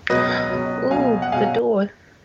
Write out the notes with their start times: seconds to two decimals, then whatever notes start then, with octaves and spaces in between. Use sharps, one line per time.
0.10 C#2 B2 F#3 B4 D#5
0.50 C#2 B2 F#3
0.91 C#2 B2 F#3 F5 G#5
1.22 F#5
1.32 C#2 B2 F#3 F5 G#5